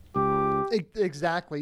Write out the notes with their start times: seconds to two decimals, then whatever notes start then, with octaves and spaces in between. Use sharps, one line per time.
0.16 C#2 G4 D6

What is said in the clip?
Exactly.